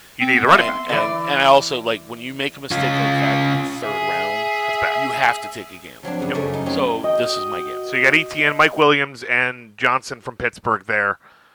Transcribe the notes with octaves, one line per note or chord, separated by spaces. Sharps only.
C4
B3
E5
C6
E3 D5
C#3 F4
G#4 E5
F3 F#3 C4 D4
G2 C#3
F#2 C#3 A3 A#4 D5
D#4
F#3 C4 C#4 D#4 G4
F#4 D#5 G5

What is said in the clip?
you need a running and, back. yeah. and and I also like when you make a mistake like that in the third round, That's bad. you have to take a gamble. Yep. So this is my gamble. So you got ETN, Mike Williams, and Johnson from Pittsburgh there